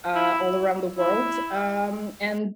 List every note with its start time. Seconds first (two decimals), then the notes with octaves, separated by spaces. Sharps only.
0.15 E4
0.98 E4